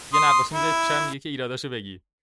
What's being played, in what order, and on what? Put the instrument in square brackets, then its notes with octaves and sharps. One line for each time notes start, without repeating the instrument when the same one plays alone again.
[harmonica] C6 D#6
E4